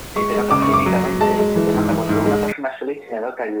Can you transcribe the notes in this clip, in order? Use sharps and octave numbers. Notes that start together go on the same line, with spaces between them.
G#3 C#6
G#3
C#3 D6
C#6
F#2
D6
F#3
F#3
G#3 A5
G#3
E3
G#2
E3
G#2
G#3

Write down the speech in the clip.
si te nota físicamente, si te nota cuando una persona es feliz, se nota en